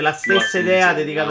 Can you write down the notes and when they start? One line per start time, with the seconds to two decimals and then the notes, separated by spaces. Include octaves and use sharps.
0.24 B6
0.30 G6
0.35 G7
0.41 A6